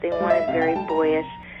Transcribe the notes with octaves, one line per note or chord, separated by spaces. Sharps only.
D5
G3
E5
C3 F5
G5
G3 A5
A#5
C3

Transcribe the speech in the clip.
They wanted very boyish,